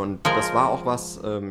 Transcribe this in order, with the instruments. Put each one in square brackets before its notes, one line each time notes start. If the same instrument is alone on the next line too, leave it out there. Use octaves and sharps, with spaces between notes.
[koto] F3 G#3 A#4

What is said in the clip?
Und das war auch was, ähm,